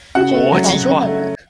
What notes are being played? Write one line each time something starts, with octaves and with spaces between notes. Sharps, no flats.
C#3 F#4 F#5
A3
F#3
C#3
C#3
A3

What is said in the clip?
我觉得老师可能